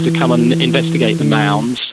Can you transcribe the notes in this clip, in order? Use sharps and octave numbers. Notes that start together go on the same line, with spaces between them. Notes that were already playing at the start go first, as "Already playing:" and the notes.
Already playing: E3
D3